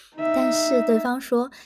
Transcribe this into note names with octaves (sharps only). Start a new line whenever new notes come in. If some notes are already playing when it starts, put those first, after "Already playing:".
D#4 E5